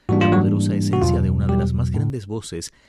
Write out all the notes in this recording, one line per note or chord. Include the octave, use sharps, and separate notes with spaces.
G#2 E3 G3 A#3 D4 F#4
F4
F#3 F#4
F#4
E2 B2 F#3 F4
G3 G4
A2